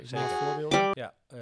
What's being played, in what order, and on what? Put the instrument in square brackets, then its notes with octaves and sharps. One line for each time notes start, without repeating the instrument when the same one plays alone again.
[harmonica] F#4 G#4
[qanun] G3 D6 [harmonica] G5